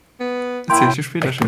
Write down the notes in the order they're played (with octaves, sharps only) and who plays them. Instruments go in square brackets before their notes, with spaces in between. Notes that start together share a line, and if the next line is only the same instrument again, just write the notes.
[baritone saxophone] B3
[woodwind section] A2 E4 G5 [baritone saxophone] A#3 [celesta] C6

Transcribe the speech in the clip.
Erzähle ich dir später Ich schon.